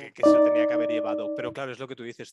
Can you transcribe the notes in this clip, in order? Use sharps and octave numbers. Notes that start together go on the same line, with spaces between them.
D#4 D5